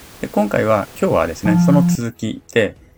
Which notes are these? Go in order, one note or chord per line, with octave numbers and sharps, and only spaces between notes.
F3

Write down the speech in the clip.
で、今回は、今日はですね、その続きで、